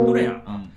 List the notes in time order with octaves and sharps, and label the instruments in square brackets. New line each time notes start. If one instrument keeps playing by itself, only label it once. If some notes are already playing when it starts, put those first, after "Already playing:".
Already playing: [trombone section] B2 A#3